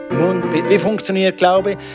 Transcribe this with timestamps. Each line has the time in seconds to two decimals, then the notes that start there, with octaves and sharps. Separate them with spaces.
0.10 C3 F3 A#3
0.41 C3 F3 A#3